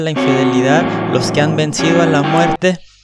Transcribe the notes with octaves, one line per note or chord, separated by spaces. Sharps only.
C4 F#4 C#5
A2 E3 F#3 G#3 A#3
F#2 C#4 F#4 G4 C#5
G3 E4 A#4 G5